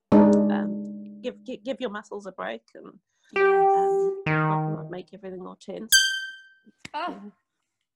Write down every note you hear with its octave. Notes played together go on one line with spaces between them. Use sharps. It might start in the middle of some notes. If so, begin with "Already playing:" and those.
G#3 D4 D#4
G4
D#3
G6